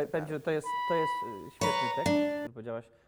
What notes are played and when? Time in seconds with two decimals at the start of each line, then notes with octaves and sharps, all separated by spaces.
0.65 B5
1.61 B4 C#5 A#5
2.06 D4